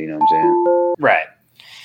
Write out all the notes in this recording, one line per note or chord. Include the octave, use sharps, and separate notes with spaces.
A5
F4
C5